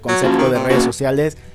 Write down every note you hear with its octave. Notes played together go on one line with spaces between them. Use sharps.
F#3
F3 A#3 C#4 F#4
D#3
C3
B2 A#3 C#4 F#4